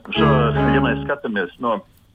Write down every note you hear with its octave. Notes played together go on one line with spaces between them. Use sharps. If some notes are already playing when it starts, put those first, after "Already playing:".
D2 D3 A3 E4 G#4
D2 C#3 G#3 C#4